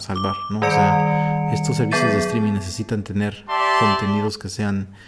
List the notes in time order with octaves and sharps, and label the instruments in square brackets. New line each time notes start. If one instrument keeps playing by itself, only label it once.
[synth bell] D6
D#3 G3 D5 C#7 D7
F#3 B3 G#4 A6 D#7
[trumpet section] G4 D5 E5 A5 C6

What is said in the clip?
salvar no o sea estos servicios de streaming necesitan tener contenidos que sean